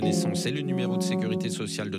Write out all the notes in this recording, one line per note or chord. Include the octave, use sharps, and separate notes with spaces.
E3 F3 G#3 C#4 F#4
F#3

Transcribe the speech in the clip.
naissance et le numéro de sécurité sociale de